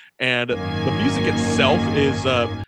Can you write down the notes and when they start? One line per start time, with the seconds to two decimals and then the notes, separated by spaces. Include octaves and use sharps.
0.51 G#1 F#2 D#3 A#3 G#5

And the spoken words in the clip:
and the music itself is uh